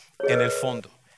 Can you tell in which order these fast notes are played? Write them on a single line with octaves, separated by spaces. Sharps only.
C#5 G#4 D#5 B4 A#4